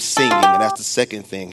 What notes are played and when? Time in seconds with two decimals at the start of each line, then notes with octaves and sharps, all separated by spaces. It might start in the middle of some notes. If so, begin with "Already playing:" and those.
0.17 A4
0.31 F4
0.43 G4